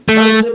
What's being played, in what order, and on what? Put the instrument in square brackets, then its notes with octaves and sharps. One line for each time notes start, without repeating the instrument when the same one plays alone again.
[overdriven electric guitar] A3